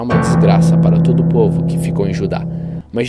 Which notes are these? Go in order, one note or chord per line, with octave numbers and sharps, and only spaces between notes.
F1 C2 E3 A3 G4 C#6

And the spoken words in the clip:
uma desgraça para todo o povo que ficou em Judá. Mas